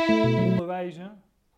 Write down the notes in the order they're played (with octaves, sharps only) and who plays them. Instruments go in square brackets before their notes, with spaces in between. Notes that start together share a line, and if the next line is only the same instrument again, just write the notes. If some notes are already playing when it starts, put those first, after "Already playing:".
Already playing: [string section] E4
[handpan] A3
B2
F#3